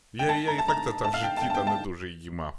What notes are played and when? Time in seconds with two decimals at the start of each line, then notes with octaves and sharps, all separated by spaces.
0.19 G5
0.29 A5
0.48 A#5
0.58 A5
0.68 A#5
1.04 A5
1.14 F5
1.24 G5
1.37 A5
1.41 G5
1.50 A5
1.55 G5
1.67 A5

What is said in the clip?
Я, я і так та в житті та не дуже її мав.